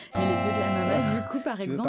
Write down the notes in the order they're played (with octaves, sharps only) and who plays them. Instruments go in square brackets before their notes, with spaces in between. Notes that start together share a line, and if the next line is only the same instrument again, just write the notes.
[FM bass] G2 [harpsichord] A#2 [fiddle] C4 [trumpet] E5